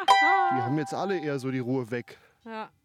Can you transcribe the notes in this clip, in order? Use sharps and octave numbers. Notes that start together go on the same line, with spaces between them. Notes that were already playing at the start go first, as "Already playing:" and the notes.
G5 B5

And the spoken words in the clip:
die haben jetzt alle eher so die Ruhe weg. Ja,